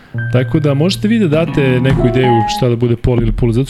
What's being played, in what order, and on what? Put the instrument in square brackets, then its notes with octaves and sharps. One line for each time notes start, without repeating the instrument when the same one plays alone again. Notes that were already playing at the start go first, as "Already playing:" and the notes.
[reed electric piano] A#2 G6
[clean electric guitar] E2 C#3
[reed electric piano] F4 F#4 E5
[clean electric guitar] G#3 [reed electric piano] G#5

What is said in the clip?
Tako da možete vi da date neku ideju šta da bude pol ili pul, zato